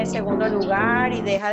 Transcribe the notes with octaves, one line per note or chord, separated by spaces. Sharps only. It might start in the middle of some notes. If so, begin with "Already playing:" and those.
Already playing: F#1 F#2 D3 F#3 A#3
B1 B2 G#3 C#4 E4
A#1 A2 F3 A3 C4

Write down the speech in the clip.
en segundo lugar y deja